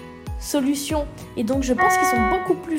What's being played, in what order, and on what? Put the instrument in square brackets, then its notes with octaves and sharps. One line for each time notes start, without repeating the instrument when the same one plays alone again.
[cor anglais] F#4 [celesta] F#5 C#6 A#6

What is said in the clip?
solutions. Et donc je pense qu'ils sont beaucoup plus